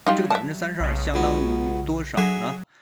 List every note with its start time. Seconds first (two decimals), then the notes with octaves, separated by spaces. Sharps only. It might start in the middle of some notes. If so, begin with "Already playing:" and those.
0.07 F#3 G3 D#4 F4 G4
0.30 E5 A5
0.80 B1 C#3
1.14 C#2 F#3 B3
2.17 D3 F#3 G#4 E5